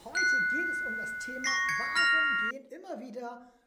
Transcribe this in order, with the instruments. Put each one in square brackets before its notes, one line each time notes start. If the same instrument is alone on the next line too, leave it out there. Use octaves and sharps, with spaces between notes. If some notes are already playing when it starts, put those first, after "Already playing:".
[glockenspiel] F#6 C7
C#6 A#6 C7
G#6 C#7
F6 A#6 F7